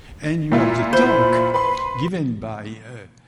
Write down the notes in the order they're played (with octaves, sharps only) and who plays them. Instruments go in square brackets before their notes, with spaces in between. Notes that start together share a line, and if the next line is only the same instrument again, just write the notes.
[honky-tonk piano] A#2 E4 F4
[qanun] C5 [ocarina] B5
[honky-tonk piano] B4 C6 [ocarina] B5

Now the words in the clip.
and you have the talk given by uh,